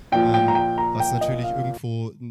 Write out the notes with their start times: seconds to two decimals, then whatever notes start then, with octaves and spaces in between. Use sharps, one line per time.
0.12 A#2 F3 G5
0.34 G5
0.48 A#5
0.55 G5
0.78 A#5
1.00 G5
1.21 D#5
1.44 F5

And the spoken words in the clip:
Ähm, was natürlich irgendwo